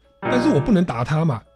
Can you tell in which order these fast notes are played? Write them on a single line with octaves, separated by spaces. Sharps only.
G3 A#2 D#4 F3